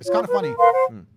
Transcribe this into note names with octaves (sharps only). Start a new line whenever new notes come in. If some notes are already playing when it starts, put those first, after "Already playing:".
F4 C#5
B4
A#4
A#4 B4 F5 C6
C5 F#5